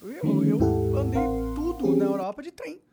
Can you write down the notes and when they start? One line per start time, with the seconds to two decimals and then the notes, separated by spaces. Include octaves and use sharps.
0.23 D3 D#3 F3 G3 A3 C#4
0.59 D#2 G#2 E4 G4 A4 F#5
1.14 A1 C4 A#4 F5 F#5 C6
1.83 E3 C4 C#4 G4 G#4